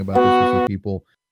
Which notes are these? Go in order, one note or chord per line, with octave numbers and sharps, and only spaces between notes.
B3 F#4